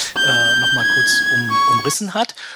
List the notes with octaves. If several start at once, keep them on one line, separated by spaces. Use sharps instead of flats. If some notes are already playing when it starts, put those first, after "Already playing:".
G6
G#6
C#6